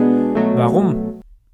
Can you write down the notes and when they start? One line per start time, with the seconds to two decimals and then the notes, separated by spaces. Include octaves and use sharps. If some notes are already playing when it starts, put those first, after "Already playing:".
Already playing: B2 G#3 B3 D4 G#4
0.35 B2 F#3 A3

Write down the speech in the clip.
Warum